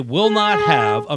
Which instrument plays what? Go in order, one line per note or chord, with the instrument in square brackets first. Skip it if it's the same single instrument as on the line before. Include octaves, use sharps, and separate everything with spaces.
[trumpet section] G#4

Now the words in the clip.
will not have a